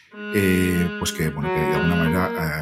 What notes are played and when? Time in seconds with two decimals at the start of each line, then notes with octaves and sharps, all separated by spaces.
0.15 G#3
1.42 F#3
1.74 G#3
2.06 A#3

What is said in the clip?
eh, pues que, bueno, que de alguna manera